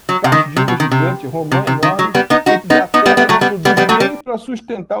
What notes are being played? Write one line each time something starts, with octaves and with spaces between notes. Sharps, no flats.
F#3
C3
D#3
C3
B2
D#3
C3
C3
C3
D#3
F#3
G3 B3
B3 D#4
D#4 F#4
B3 D#4
B3 D#4
G3 B3
G3 B3
F#3 A3
G3 B3
G3 B3
G3 B3
F#3 A3
G3